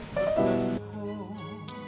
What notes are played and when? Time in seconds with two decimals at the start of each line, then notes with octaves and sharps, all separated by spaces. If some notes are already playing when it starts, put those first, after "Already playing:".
0.16 D5
0.27 D#5
0.36 B2 G3 B3 E4 E5